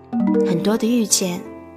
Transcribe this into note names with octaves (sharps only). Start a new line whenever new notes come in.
A#3
G3
D#4
A#4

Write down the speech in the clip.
很多的遇见，